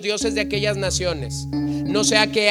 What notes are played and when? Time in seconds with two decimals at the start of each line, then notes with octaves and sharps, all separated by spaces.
0.21 D2 C#4
0.54 C#3
0.87 D2
1.20 C#3
1.53 C#3 D4
1.86 C#3 C#4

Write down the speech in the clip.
dioses de aquellas naciones. No sea que